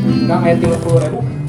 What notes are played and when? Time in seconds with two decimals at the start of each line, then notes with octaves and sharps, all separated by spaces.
0.01 B2 G#3 B3 E4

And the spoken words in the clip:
enggak aya tiga puluh ribu